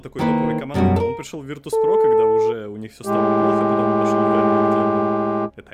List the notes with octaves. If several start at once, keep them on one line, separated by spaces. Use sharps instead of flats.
D#3 A#3 E4 B4 C5
F#2 B2 G3 C#4 F#4
A4 A#4
A4
A2 G#3 G4